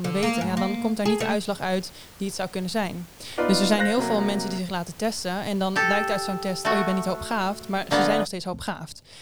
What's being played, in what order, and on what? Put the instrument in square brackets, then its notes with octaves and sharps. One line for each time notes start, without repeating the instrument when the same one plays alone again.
[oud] D3
A#3
G#2
A#3
G#4
A3
[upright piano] B3 D#4 F4 B4 D5
C5 F5 F#6 A#6
C3 F#3 A#3
[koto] G4 A4
A3 F#4
D3 A#3 B3